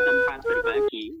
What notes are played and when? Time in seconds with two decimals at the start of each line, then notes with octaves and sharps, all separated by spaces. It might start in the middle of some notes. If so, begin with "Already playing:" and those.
Already playing: B4
0.44 A#4
0.53 B4
0.63 A#4
0.73 G#4